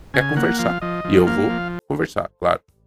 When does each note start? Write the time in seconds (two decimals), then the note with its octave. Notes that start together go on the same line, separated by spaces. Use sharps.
0.14 C#3 G#5
0.37 A#3 F#5
0.59 F3 F5
0.82 F3 D#5
1.04 F3
1.27 A#3 F5
1.50 F3